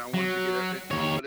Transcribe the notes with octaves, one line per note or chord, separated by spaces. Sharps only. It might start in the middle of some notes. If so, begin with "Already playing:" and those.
F#3
D#2 C#5